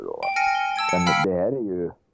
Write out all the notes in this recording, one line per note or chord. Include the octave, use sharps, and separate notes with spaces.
G5
G5 G#5 F6 A#6 C#7 D7
G7
A5 E6 G#6 D7
C#7
F5 G5 B5 E6 F6 B6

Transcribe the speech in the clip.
Då. Men det här är ju